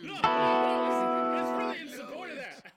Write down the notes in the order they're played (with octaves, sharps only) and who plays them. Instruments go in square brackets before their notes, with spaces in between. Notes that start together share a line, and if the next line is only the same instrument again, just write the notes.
[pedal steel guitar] B3 E4 F#4 A4